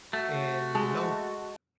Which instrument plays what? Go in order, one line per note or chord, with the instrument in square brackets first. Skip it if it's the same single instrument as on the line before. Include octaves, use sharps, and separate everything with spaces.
[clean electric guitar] A3 [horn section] F#4
[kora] G#3 [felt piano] A5